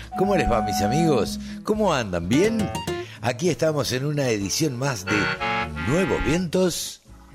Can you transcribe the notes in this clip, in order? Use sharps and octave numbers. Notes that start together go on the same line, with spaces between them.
G#3 F#5
D4
C3
A2
A#5
F4
B2 D#3 F#3 A#4 A5 F#6
A#2 F#3 A#3 A4 C#5 G#5
F3 C#4